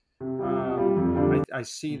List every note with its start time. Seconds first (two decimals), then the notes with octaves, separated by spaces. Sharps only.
0.20 C3
0.39 G3 F4
0.59 C3
0.78 G3 F4
0.96 F2
1.15 D3 G3 D4 F4